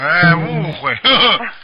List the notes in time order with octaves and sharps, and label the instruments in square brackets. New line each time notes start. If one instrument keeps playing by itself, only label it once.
[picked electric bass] D#3 [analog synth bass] E3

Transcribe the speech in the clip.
哎，误会，呵呵